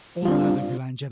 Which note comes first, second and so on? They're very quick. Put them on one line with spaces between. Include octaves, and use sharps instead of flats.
G3 F4 C4 D4